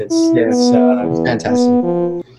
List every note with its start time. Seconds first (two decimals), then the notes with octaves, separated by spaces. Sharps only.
0.10 E4
0.46 B3
1.02 E2
1.48 B3
1.83 F3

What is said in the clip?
It's yeah. it's, uh, it's fantastic.